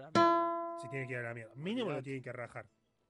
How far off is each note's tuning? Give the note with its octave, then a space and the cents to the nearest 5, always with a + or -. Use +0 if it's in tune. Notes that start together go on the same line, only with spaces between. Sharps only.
E4 +45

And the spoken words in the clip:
la mierda. se tiene que ir a la mierda. Mínimo lo tienen que rajar.